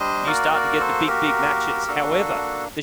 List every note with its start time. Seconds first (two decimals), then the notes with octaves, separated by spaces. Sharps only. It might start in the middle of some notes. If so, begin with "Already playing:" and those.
Already playing: G3 D4 C5 D#5
0.26 A#3 F#4 A#4 D5
0.54 A#4 D5
0.80 A4 C5
1.07 A#3 F#4 G4 A#4
1.87 A#3 D4 F#4 A4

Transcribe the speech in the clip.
you start to get the big, big matches. However, the